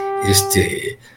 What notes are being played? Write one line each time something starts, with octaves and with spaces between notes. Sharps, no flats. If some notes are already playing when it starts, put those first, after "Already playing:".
Already playing: G4